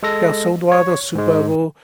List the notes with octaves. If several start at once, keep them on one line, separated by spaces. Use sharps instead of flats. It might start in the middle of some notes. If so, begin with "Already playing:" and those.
G#3 A4 A#6
C#5
G#2 G#3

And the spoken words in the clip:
ပျောက်ဆုံးသွားသောစူပါကို